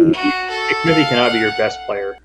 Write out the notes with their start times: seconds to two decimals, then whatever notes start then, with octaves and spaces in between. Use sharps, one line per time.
0.13 F#4
0.50 A4
0.87 F5
1.25 F#5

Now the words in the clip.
Xmithie, Xmithie cannot be your best player.